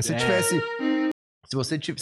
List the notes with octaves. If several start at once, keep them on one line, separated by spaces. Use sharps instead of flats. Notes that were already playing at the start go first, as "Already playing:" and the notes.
A#4
C4 D#4